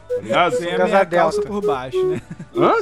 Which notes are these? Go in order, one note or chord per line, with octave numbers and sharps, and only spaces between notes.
B4
C#5
B4
A#4
G#4
G#4
F#4
F4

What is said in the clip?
tá ligado? Sem a meia calça por baixo, né? Hã?